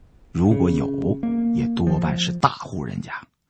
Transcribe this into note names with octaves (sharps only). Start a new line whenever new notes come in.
C#3
A#3
F3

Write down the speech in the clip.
如果有，也多半是大户人家，